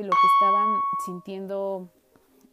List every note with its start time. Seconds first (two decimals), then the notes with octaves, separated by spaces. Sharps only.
0.12 C#6